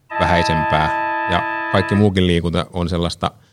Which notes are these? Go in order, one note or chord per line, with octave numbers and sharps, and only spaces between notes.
E4 D#5 A5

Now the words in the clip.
vähäisempää ja kaikki muukin liikunta on sellaista